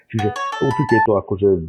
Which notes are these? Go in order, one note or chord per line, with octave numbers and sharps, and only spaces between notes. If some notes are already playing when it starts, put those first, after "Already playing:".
B3
C#5
A4
B5
A5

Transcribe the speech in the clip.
Čiže určite je to akože